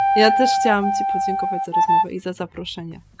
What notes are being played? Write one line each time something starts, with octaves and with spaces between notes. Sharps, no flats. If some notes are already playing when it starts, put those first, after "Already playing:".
Already playing: G5
G5
A5
A5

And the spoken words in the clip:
Ja też chciałam ci podziękować za rozmowę i za zaproszenie.